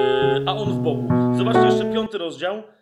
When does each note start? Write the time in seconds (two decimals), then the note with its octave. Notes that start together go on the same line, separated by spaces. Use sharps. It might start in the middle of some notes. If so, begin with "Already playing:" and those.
Already playing: G#4
0.22 C#3
0.65 B2
1.10 B2
1.54 A3 F#4